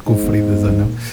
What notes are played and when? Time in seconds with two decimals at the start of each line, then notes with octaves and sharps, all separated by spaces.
0.06 G#2
0.23 E2 B3
0.68 D2 E3
0.84 A#2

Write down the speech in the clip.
com feridas ou não,